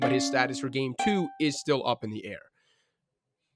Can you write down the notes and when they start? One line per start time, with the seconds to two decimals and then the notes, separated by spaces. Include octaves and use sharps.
0.02 C#4 D5 F5
0.99 G5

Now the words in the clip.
But his status for game two is still up in the air.